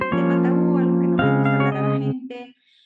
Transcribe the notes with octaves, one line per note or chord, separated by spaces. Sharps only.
C5
F3 A#3 C#4 C#5
C#3 G#3 C4 F5
F5
C#5
D#5